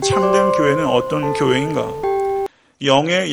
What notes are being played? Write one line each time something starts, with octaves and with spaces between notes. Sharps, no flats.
G4 G5
C5 C6
D5 D6
C5 C6
A4 A5
G4 G5